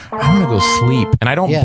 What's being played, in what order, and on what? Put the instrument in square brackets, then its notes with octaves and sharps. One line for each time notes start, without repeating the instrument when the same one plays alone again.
[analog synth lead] A3
[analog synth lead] A#3 [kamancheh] C6
[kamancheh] C6
[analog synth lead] A3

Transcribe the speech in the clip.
I want to go sleep, and I don't Yeah.